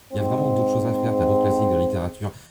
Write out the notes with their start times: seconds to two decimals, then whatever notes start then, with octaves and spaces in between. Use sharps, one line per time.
0.13 G#2 C4